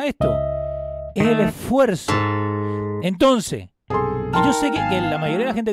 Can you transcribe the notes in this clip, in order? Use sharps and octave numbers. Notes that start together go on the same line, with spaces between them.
C#2 D#5 E5
D#3 A3
G#2 A4
B1 G2 C3 G#4 A4 C6
D#4 A#4 G5 A5 C6 F6
G#1 B3 F5 G#5 A5
F#3 A3